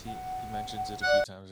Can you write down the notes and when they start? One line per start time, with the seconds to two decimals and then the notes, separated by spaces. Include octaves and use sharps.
0.07 F#5
1.03 D5 F#5